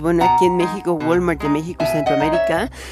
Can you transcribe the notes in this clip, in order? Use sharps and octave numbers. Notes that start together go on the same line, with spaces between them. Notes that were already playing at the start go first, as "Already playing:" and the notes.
B2 F#5 A#5
G#3 D#4
B2
G#3 D#4
B2 E5 G#5
D#5 F#5
G#3 D#4
C#5 E5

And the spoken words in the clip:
Bueno, aquí en México, Walmart de México y Centroamérica,